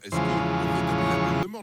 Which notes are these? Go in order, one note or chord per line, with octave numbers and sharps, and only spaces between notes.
E2 C#3 F3 G#3 C5
C#5